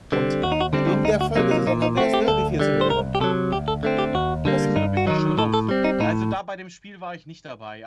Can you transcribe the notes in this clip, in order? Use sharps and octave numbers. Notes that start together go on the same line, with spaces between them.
D3 G3 C4
D#2 F#4
D#4
F#4
D3 G3 C4 D4
D2 D#4
F#4
C3 F#3 A#3 D#4
D#4
A#2 D#4
D#4
A3 C4 F#4
G4
D2 A4
D3 G3
C5
C2 A#4
G4
C3 F#3 A4
D2 G4
A4
D3 A3 C4
G4
D#2 F#4
D3 G3 A#3
G2 D#4
F#4
D#3 F#3 D#4
A2 A4
A4
G3 C4
D#4
A2 D#4